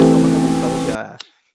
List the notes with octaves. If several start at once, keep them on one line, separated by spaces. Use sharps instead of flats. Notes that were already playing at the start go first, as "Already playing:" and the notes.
Already playing: E3 A3 C4 G4